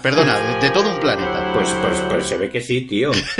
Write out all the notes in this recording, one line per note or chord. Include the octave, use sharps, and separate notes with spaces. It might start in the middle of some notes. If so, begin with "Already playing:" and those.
F3 G4 A#4 G#5
D2 F#3 E4 C5 F#5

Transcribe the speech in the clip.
Perdona, de, de, todo un planeta. Pues, pues, pues se ve que sí, tío.